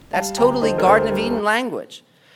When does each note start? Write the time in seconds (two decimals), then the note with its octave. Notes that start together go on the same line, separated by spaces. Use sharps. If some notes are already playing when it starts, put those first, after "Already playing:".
0.13 G3 F5 A5
0.37 D2 G5 A#5
0.62 D3 C5 D#5
0.78 A#4
0.86 D2 A4 C5
1.10 G3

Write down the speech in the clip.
That's totally Garden of Eden language.